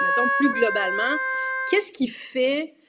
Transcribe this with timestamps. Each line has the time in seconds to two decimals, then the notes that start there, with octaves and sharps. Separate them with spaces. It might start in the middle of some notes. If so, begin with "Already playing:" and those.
Already playing: C#5
0.43 C#5
0.54 C5